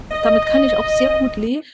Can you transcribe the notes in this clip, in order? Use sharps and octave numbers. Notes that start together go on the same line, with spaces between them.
D#5